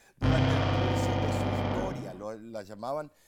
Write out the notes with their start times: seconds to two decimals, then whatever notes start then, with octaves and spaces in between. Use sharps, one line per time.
0.22 G1 C3